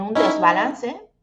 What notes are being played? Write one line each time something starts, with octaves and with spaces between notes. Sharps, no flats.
C#4 D#4 E4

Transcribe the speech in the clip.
un desbalance